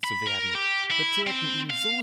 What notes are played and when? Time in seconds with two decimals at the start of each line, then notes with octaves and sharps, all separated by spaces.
0.04 B5
0.27 A#4
0.55 G4
0.91 E4
1.27 C4
1.70 F5